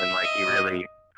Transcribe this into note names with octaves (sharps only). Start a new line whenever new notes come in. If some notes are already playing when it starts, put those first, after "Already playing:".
Already playing: E5
D#5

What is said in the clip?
and like he really